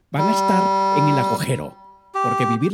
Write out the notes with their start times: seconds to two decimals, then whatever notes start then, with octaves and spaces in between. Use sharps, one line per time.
0.18 G3
2.15 G4